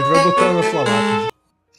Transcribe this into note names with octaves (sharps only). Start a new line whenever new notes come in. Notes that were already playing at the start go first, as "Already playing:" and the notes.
Already playing: C#5
C#4
B3 A4
A3
G#3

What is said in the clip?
A gente vai botar na sua lápide.